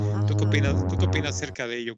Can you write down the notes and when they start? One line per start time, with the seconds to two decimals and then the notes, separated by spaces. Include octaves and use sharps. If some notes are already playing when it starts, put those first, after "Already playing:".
Already playing: G#2
0.67 E2
0.74 F#2
0.98 F#2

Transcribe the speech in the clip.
¿Tú qué, opinas, ¿Tú qué opinas acerca de ello?